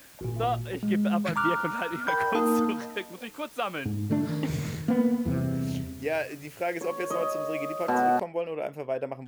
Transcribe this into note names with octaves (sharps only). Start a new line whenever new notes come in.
G#1 A#2
G#3
A#5 D6 F6 F#6
A#4 G5 B5 G6
A#3 D#4 A#4 F5 A5 D#6
G#2
D3 A3 D4
D#3
A#3 B3
E2 G2 C3
C#5
D#5
B2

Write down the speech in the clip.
So, ich gebe ab an Birk und halte mich mal kurz zurück. Muss mich kurz sammeln. Ja, die Frage ist, ob wir jetzt nochmal zum Park zurückkommen wollen oder einfach weitermachen